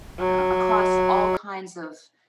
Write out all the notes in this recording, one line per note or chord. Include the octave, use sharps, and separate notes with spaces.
F#3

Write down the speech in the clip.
yeah. across all kinds of